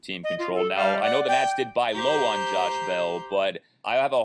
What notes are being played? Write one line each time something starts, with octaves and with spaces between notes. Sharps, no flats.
D#5
F4
A4
G3 F5
D5 F#5
G5
G4 C5 A#5 G6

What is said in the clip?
team control? Now, I know the Nats did buy low on Josh Bell, but I have a